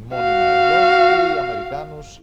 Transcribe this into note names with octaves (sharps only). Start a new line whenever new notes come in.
F#4 F5